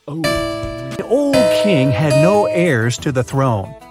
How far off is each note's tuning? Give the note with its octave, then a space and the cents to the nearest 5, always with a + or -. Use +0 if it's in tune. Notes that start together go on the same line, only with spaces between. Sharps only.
E4 +0 D5 +0
D#4 +0 B4 +40 E5 +0
D#4 +0 D#6 +0